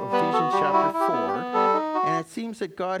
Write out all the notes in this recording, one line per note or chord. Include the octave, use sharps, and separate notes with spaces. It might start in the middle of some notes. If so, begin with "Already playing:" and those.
Already playing: G3
B3 B4
F#4 A4
G3 G4
E4 F#4
E4
G4
B3
G4
B3
G3 A4
D#4
F#4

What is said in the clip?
Ephesians chapter 4, And it seems that God